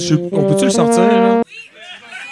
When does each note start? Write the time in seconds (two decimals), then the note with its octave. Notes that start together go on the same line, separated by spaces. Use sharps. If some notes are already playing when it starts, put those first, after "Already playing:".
Already playing: F3
0.32 G3
0.74 A#3